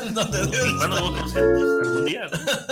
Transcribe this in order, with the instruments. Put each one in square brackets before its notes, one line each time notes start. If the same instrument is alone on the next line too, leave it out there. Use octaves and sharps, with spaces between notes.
[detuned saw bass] C2 [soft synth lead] C#3
[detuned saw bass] F#2 [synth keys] D#6
[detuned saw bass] B1 [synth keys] B5
[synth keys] C#4 F4 A4 [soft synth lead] C#5
[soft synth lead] F6
[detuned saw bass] B2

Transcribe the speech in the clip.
¿Y cuándo conocer? Pues algún día, ¿no?